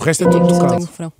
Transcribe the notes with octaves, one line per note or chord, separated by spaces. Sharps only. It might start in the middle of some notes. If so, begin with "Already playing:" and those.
F3 B4